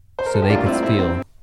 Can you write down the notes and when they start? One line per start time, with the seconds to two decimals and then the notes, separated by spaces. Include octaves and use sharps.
0.19 C5
0.26 A#4
0.34 A4
0.42 G4
0.50 A2 G3 A#3 D4 F4
0.66 C4 E4
0.82 C4 E4
0.99 C4